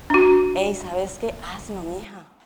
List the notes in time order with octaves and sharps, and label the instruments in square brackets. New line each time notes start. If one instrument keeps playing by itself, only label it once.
[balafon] D4 F#4